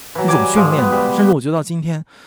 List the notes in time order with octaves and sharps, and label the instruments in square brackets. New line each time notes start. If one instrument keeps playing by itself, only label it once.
[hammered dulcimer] E3 F#3
G3 G#5 D6
G#2 F3
B3
G3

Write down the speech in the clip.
一种训练吧。甚至我觉得到今天，